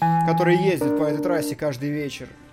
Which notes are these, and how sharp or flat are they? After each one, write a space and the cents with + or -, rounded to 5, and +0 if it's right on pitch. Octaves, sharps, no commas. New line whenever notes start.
E3 +0 G#5 +0
D4 +0 A#4 +0